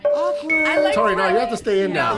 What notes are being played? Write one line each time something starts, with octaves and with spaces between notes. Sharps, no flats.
D5
C#7
D5
C6
F5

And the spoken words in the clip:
Awkward. I like Sorry, no, you have to stay in now.